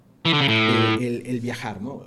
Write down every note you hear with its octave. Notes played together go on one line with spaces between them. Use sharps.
E3
D3
C#3
A2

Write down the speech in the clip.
el, el- el viajar, ¿no?